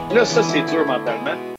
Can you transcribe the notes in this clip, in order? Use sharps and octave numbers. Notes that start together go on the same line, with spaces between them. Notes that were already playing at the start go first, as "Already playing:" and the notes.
Already playing: E3 G#3 B3 E4
C#3 C#4
D4
E3 G#3 B3
E4
D3 E4
A3 E4
D3
G#3 B3
B2